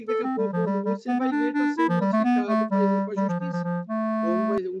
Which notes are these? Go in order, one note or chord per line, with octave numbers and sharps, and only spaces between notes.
A4
C4
G3
F3
G3
G3
B3
C4
D4
D4
E4
F3
G3
A3
B3
A3
G3
G3
F3
F3
F3
F3
A3